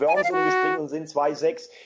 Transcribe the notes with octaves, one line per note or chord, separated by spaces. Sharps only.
G#5
D5
F5
F#4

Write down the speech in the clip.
Wörns umgesprungen sind, 2-6.